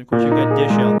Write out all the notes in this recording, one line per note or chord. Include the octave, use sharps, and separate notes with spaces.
A#2
D#4
G#4
G#3